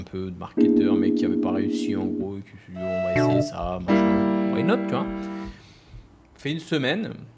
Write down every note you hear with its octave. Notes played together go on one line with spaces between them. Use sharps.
A#3 B3 D4 E4 G#4
E5
B2 D3
G3 A#3 E4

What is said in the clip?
peu de marketeur, mais qui avait pas réussi en gros. Et qui s'est dit, on va essayer ça, machin. Bon, why not, tu vois? Fait une semaine,